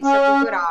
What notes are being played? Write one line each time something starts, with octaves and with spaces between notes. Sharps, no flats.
C#4